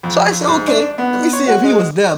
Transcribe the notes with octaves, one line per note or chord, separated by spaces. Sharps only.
F2
G#2
D4
B3
C#5
F#4
G#3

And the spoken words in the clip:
So I said, okay, let me see if he was there.